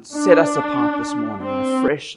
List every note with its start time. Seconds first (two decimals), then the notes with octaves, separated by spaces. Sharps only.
0.14 D4
1.43 C4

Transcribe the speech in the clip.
set us apart this morning in a fresh